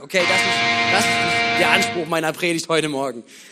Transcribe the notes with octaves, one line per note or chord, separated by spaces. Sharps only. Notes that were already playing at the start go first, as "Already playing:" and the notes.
G#2 A#3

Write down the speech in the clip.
Okay, das ist, das ist der Anspruch meiner Predigt heute Morgen.